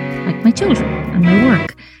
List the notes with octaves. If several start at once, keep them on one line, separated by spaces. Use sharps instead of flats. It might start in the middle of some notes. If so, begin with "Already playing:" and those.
Already playing: C#3 F#3 B3
D2 C3 D#3 F#3
G2 D#3 F#3 B3 E4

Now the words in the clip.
like my children and my work.